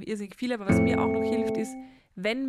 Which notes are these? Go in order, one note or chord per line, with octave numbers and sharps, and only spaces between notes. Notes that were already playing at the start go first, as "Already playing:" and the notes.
F2 A2 A3 C4 C#7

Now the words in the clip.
irrsinnig viele, aber was mir auch noch hilft, ist, wenn